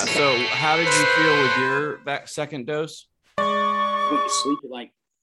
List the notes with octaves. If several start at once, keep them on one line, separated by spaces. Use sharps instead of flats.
A4 C#5
B4 C5
G#3 D5 C#6